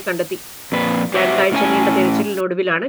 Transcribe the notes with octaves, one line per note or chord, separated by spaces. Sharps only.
F2 A#2 B4
G4 C5 C#5 E5 F#5
A2 C#4 D#5 G#5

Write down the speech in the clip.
കണ്ടെത്തി. രണ്ടാഴ്ച നീണ്ട തിരച്ചിലിനൊടുവിലാണ്